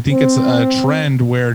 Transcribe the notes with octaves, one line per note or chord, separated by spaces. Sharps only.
C4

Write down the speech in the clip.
think it's a trend where